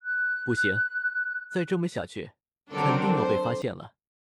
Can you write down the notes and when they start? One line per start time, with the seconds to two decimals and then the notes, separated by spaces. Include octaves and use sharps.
0.02 F#6
2.72 D3 F#3 C4 D4 A4 A#4
3.18 C5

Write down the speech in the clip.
不行，再这么下去，肯定要被发现了！